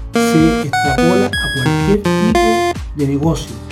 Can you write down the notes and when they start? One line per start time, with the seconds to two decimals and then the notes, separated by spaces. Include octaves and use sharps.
0.16 A#3
0.73 F#5
0.98 B3
1.33 G#6
1.66 D#3
2.05 F3
2.35 F4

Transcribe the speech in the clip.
se extrapola a cualquier tipo de negocio.